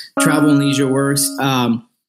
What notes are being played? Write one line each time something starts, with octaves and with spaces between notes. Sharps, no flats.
C#4 D#5 D#6 F6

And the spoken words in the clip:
travel and leisure works. Um,